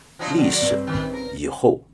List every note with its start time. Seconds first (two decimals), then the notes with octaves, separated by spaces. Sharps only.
0.19 F3 F#3 D#4
0.36 D3 D#3 F#3 A3 D4
0.62 G2 C#3 C4
0.87 D#3
1.14 A#4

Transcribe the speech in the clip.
历史以后。